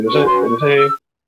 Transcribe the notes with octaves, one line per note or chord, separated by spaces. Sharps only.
C#4 F#4 B4 C#6
C6
C#6
D6
E6